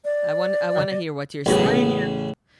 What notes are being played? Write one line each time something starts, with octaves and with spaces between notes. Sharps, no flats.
D5
A1 C#3 B3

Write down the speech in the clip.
I want, I want to okay. hear what you're saying. Iranians.